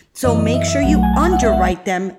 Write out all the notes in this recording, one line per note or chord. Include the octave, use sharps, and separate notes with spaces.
F#2 E3 B3 D#5
D#5
E5
E5
B1 B2 F#3 A3 F#5
F#5
G#5
A5
G#5
F#5
B1 A2 G#3 B3 E5
F#5